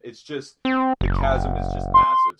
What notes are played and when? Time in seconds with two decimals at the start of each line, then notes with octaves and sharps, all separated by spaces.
0.65 C4
1.01 F#1
1.94 C6